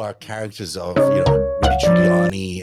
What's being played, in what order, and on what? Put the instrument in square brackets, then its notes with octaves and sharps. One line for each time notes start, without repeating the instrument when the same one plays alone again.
[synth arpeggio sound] C#3 D#4 [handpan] C#5
[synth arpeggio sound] C#2 A#4
C#2 F5 F#5
[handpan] F3 D5